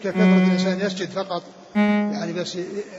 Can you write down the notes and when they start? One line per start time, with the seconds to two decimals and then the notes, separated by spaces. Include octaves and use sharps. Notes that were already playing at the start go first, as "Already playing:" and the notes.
0.13 F#3
1.76 G#3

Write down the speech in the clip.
كثرة الإنسان يسجد فقط يعني بس